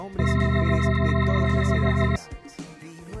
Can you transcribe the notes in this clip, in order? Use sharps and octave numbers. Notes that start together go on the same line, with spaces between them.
D#2 B2 G3 E5 C6 A#6